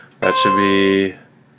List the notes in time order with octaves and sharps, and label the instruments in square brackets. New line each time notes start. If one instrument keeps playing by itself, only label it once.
[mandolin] C5